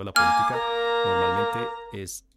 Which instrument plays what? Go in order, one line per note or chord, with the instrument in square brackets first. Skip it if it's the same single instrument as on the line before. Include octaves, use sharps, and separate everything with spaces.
[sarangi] A#3 [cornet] G#5 [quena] D6 [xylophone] F6
[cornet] A#3 [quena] A#4 [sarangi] A#5